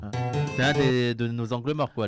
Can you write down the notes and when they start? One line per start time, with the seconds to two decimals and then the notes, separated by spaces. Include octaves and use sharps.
0.13 B2
0.33 D3
0.47 C5
0.63 F#5
0.74 D3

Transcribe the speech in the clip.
Hein. C'est un des, de nos angles morts, quoi.